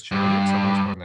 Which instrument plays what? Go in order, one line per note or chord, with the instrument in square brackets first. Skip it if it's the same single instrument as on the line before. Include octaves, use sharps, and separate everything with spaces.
[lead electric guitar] G2